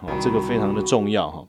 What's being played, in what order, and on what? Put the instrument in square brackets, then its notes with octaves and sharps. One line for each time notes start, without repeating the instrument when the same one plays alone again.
[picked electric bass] C2 [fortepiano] D#3 [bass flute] F#4 [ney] B5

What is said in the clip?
哦，这个非常的重要哈。